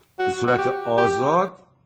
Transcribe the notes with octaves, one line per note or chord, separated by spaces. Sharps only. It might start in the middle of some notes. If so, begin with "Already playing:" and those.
F#4
F#4
G4
G4